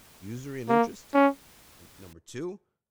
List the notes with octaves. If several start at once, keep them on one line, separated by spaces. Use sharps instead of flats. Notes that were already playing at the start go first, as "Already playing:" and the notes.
A#3
C#4